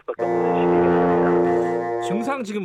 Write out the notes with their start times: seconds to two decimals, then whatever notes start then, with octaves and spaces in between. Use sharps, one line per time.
0.19 F2 A#2